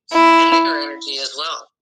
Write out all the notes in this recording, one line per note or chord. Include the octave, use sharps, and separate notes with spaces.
E4